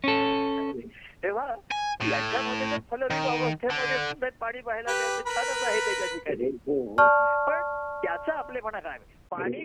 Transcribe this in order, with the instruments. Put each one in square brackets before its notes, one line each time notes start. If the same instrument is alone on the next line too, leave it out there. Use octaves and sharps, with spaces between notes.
[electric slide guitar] C#4 A4
[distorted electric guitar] G#5
A2
D#3
D3
[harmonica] G4 B4
A#4 B4 B5
[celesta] D5 A5 C#6 F6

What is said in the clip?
त्याच्यामध्ये त्याच्यामध्ये. तेव्हा याच्यामध्ये जर फलरूप अवस्थेमध्ये पाणी पाहायला मिळतं छानच आहे त्याच्या ठिकाणी. हो हो. पण त्याचा आपलेपणा काय पाणी